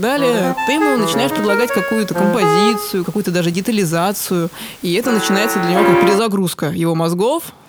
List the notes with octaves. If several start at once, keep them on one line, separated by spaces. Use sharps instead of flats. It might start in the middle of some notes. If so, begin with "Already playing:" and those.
E3
F3
C4
A5
G#4
E3
C#3
D#4
A#4
C#5
F3
G#4
A2 F#3
C#3 G3 F4